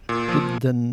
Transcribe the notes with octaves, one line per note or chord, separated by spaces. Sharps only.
A#2
F3